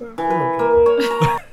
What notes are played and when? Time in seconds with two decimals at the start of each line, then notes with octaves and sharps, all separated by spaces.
0.18 E3
0.30 B4
0.59 A#3
0.86 C#5
1.10 A#5